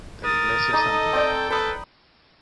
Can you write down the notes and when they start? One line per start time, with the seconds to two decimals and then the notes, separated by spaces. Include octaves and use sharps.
0.24 A#4 D#6 A6
0.73 D#4 A4 D#5 A#5 D6
1.13 C4 D5 G5
1.50 A4 B4 B5 D#6